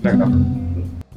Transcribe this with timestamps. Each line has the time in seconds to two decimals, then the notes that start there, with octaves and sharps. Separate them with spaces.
0.04 G3
0.14 B3
0.23 C3
0.33 F2